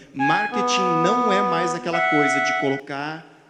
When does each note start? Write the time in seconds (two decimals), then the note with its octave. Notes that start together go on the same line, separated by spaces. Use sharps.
0.19 G#5
0.52 B3
1.93 E5 F#5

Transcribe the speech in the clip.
Marketing não é mais aquela coisa de colocar